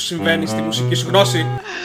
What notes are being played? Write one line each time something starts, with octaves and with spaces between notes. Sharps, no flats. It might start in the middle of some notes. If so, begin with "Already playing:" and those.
G2
A2
B2
B2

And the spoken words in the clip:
συμβαίνει στη μουσική σου γνώση.